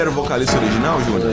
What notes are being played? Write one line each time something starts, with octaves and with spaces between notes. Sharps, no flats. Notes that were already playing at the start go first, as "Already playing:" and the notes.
B1 F#2 A#2 C#3 G3 A3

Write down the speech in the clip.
era o vocalista original, Júnior?